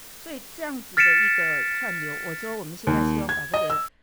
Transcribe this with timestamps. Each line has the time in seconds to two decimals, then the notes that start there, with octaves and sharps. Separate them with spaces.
0.97 F6 A6 B6 C#7 D7 E7
2.87 D#2
3.29 G#6
3.54 D#5
3.70 E6